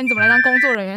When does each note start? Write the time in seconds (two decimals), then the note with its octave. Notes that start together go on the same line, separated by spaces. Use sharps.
0.07 D7
0.19 G6
0.31 A6
0.45 A6
0.56 B6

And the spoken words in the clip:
你怎么来当工作人员？